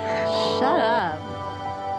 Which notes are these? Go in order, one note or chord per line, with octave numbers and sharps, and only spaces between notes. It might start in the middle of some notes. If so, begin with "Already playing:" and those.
Already playing: A3
E3
D3
E3
G3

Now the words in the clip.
Shut up.